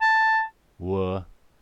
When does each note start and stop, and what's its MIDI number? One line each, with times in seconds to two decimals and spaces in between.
0.01 0.42 81